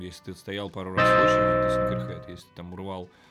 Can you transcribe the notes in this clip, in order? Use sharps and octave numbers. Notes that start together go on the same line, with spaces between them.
B1 C5 D#5 E6 A6